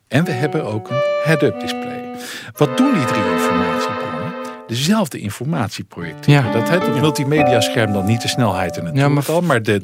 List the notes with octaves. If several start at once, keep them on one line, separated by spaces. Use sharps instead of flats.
F#3
D5
B3
B3 A4 C5 D#5
D3
C#3 G#3 D4
A#3 A4
C4 D5 F#5 D#7